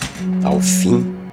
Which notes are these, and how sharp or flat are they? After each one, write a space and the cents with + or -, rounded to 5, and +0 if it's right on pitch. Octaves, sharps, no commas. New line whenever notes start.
F#3 -5